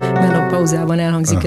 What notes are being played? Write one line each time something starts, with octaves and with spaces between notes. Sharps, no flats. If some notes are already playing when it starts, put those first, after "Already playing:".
Already playing: C3 F#3 A4
F#4
F#4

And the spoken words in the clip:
menopauzában elhangzik Aha.